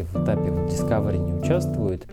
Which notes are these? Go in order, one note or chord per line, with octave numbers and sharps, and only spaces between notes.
F2 D3 F3 B3 D5
A4
A4
F2 D3 F3 B3 D5
F2 D3 F3 B3 E5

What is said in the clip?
в этапе вот Discovery не участвует,